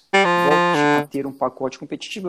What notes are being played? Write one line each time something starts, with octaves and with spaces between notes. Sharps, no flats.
G3
F3
F3
D3